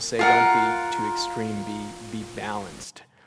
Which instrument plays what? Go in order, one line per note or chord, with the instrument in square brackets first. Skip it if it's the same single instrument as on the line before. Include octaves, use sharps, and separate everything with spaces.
[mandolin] F4 A#4 F#5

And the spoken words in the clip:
say don't be too extreme, be, be balanced.